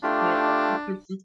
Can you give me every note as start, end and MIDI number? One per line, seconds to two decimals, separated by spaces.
0.03 0.76 57
0.03 1.02 62
0.03 0.76 65
0.03 0.76 67